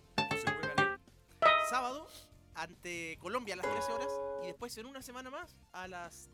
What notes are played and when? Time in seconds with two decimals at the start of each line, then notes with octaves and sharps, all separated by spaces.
0.18 A5
0.31 A4
0.47 G#4
0.63 C5
0.78 G4
1.42 D#5 E5
3.63 C#4 G#4 B4